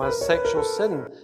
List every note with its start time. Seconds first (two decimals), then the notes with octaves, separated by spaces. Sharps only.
0.02 B4
0.09 A#4
0.21 C#5
0.33 B4
0.45 A#4
0.57 A4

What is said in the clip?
as sexual sin,